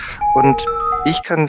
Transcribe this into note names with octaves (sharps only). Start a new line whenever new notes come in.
G#5
A#4
E6
D#6
F#5
F#5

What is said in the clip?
Und ich kann